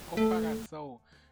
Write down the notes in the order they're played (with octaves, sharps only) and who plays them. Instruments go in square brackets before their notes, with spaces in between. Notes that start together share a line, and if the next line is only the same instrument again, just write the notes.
[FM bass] A3